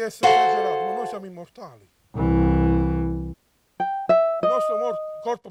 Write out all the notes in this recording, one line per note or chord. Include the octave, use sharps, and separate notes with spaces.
F#4 G#4 A4 C5 F5 F#5
C2 E3
G5
E5
D#5